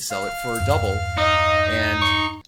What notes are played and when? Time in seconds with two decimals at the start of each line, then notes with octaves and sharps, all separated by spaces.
0.10 F5
0.60 E2 G2
1.17 D#4 D#5
2.02 C#6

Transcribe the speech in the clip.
sell it for double and